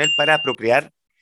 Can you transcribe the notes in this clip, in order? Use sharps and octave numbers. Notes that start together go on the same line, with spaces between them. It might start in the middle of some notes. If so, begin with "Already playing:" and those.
F7